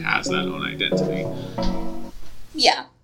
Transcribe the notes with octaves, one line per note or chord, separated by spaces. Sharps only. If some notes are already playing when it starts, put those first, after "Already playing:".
Already playing: E2
C#3 F#3
D#2
D#3 F#3 C#4 E4
B2
F#3 A#3 C#4 E4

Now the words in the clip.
has that own identity. Yeah,